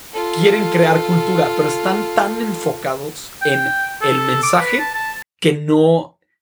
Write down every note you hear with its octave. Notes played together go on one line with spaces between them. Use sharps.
F4 A4
G5
A4
D6
B4
A5
A5